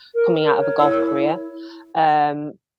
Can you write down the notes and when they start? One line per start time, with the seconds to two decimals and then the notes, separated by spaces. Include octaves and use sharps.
0.14 A#4
0.36 A#4
0.56 C#5
0.78 E4 E6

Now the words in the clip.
coming out of a golf career. Um,